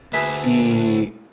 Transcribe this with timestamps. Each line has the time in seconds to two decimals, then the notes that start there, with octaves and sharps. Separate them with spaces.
0.13 D2 G#4 B4 E5